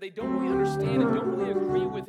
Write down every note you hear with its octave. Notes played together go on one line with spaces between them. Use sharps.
F#3 A3 C4
F#4
D2 G4
C3 G3 D4
C4
A#3
A2 A3
F#4
G3 D4 G4
F#4
C2 F#4